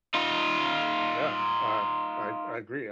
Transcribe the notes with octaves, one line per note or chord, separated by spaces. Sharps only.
D#4 F4